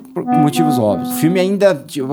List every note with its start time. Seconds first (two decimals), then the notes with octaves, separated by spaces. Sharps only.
0.24 B3
0.55 B3
0.86 B3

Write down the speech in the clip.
por motivos óbvios. O filme ainda, tipo